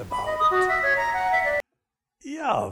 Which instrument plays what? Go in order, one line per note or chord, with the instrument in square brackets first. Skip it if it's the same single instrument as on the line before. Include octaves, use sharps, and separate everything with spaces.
[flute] B5
D#5
D#6
F#4
E5
C#5
A#5
F#5
E5
D5